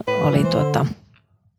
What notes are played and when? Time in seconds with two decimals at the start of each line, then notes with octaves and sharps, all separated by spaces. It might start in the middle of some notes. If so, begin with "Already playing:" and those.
0.07 A2 B4
0.33 E3
0.44 C5
0.58 D3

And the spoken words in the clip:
oli tuota,